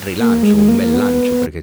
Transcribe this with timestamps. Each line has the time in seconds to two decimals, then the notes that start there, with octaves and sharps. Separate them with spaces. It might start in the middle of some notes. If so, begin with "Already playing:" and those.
0.19 A#3
0.43 G#3
0.56 G#3
0.69 A#3
0.80 A#3
0.94 B3